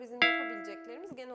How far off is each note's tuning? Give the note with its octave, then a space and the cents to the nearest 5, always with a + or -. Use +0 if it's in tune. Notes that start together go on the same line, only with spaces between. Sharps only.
E4 +0 F5 +0